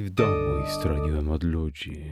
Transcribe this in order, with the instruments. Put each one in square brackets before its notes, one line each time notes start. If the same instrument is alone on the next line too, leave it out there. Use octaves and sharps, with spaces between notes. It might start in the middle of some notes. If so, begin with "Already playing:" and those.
[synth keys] G1 D4 A4 D#5 D6 D#6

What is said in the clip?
w domu i stroniłem od ludzi,